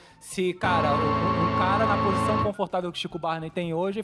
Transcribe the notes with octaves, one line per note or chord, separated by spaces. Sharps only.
E2 A2 C4 C#4